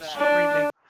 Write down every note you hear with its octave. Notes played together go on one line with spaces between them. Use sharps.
D4